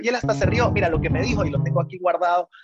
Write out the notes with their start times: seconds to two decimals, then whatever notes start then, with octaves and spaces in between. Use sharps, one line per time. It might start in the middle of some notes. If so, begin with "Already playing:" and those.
0.23 C#3
0.43 E2 G2 B2 D#3
0.94 F#1 C2 D3
1.09 E2 A2 C#3 C4
1.28 G1 E2 D4
1.55 C3 D#3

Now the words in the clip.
Y él hasta se rió, mira lo que me dijo, y lo tengo aquí guardado,